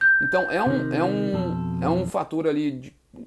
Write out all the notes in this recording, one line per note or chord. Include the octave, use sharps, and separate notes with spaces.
G6
C3 D#3
F2 B2 A4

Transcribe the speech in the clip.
Então é um, é um, é um fator ali de,